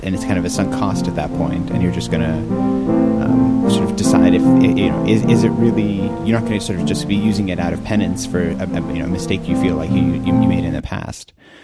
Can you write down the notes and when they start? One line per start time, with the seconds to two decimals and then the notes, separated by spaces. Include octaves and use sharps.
0.13 A#2 A3 C4
0.52 D3 G3 C4
0.91 C3 F3 A#3
1.30 D3 F3 C4
1.69 A#2 F3 A#3
2.08 A2 E3 A#3
2.47 A2 G3 C4
2.86 A2 E3 A3 C4
3.25 A#2 A3 C4
3.63 A2 G3 A#3
4.02 E3 A3 C4
4.41 C3 F3 C4
4.80 E3 A3 C4
5.19 C3 E3 G3 A#3
5.58 E3 G3 A#3
5.97 A2 E3 A#3
6.35 E3 A#3
6.75 D3 F3 A3
7.13 A#2 G3 A#3
7.52 A2 G3 C4
7.91 A#2 A3 C4
8.30 C3 G3 C4
8.69 E3 A3 C4
9.08 E3 A#3
9.47 A2 G3 C4
9.86 A#2 G3 C4
10.25 A#2 A3 C4